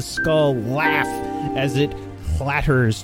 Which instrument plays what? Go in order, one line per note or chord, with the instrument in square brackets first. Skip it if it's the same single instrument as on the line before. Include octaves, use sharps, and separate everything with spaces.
[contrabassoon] C2 [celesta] G6
[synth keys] D4 G4 A#4 [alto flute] G5 [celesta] A#5 G6 B6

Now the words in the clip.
skull laugh as it clatters